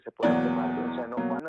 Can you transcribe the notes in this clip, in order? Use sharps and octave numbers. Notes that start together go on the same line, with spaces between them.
E2 B2 F#3 A#3 D5
B2 F#3 A#3